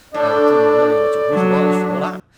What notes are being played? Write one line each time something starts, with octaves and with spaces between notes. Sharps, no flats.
A2 D4 D5
F#3 D4